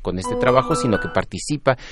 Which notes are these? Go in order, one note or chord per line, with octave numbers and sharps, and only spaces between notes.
B3 B5
D6
B3
E6
F#6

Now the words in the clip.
con este trabajo sino que participa